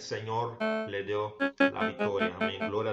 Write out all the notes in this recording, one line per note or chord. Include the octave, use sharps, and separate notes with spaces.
A3
C#4
C#4
A3
G#3
A3
A3
A3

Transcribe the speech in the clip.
Señor le dio la victoria. Amén. Gloria